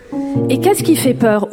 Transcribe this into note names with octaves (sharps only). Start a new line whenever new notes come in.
C#4
A#2
E4
A#2
C3